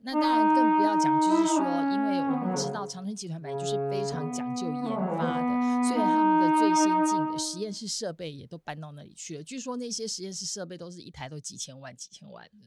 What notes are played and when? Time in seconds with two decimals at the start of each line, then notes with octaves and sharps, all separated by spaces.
0.13 D#4
0.85 D#4
1.31 E4
1.44 D#4
1.58 C#4
2.31 B3
2.43 F#3
2.56 C#3
3.41 C#3
4.13 B3
4.82 B3
4.86 A3
4.98 F#3
5.11 E3
5.22 B3
5.95 D#4